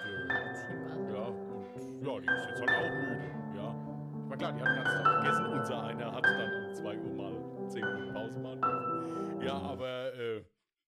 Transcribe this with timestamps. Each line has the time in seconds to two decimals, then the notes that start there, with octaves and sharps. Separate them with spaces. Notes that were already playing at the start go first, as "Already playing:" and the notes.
Already playing: G6
0.16 C3
0.30 A6
0.43 B3
0.69 C3
0.96 G3
1.22 G3
1.49 B3
1.75 C3
2.02 C3
2.28 B3 G6
2.55 C3
2.68 A6
2.81 C3
3.07 D3
3.34 A3
3.61 D3
3.86 D3
4.13 A3
4.39 D3
4.66 C4 G6
4.85 F#6
4.93 D3
5.05 E6
5.18 A3
5.25 F#6
5.45 A3
5.72 D3
5.99 C4
6.24 G3 G6
6.50 G3
6.78 E3
7.03 C3
7.31 B3
7.56 G3
7.82 C3 F#6
8.09 C3
8.36 C3
8.63 B3 E6
8.88 E3
9.15 G3
9.42 F#2